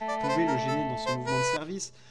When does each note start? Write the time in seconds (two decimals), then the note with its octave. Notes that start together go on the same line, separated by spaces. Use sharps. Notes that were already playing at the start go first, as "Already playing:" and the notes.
Already playing: A3
0.08 D5
0.23 B4
0.29 C5
0.48 A#4
0.68 A4
1.07 C5
1.27 B4